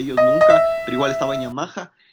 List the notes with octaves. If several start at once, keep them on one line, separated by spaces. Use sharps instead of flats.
D#5
D#5
E5